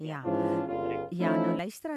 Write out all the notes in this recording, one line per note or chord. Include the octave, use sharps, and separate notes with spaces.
G#2 E3 F3 C#4 D4 F4
G1 C#2 F4
F3 A3 C#4 D#4 E4